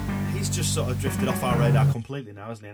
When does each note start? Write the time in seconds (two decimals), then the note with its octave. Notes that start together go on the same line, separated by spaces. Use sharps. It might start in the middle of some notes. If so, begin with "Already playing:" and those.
Already playing: G1 G2 D3
0.09 G3
1.07 F#3
1.19 G3
1.30 F#3
1.50 G1 F#2 C#3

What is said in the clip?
He's just sort of drifted off our radar completely now, hasn't he?